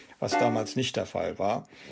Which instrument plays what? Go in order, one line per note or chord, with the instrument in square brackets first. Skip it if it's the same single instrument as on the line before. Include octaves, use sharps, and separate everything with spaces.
[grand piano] D4 F#4 [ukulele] B4 F5 A5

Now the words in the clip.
was damals nicht der Fall war.